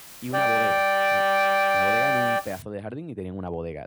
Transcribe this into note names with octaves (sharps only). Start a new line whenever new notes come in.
D5 G5